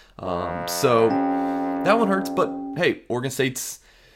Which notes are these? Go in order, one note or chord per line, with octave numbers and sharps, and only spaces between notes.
F2
C#4 G4 G5